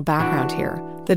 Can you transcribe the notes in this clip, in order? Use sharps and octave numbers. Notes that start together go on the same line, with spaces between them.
E3 D4 F#4